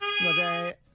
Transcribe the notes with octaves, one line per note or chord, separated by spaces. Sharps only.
G#4